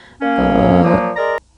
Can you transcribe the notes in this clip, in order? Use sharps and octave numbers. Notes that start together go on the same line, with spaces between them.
A#3 C#4
A#2 F3 F#3 A#3
G#3 A#4 D5 A#5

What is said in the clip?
Uh,